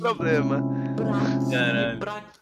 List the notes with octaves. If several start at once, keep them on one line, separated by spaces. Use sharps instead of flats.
C3 F3 G#3 C#4 E4
C3 F3 G#3 C#4 E4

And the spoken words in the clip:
problema. Pra quê? Caralho. Pra